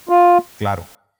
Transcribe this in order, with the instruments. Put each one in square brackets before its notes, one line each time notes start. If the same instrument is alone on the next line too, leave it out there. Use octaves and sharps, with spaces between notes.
[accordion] F4